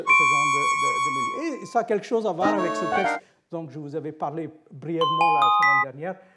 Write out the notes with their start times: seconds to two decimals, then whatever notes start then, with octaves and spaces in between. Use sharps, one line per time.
0.08 C6 C#6 D7
2.42 G#3 C4 D#4 D#5
2.57 A3 C#5
2.92 F#5 G5
3.04 D4 D#4 A#4 F5
5.01 C6
5.21 G#5
5.42 D#6
5.63 B6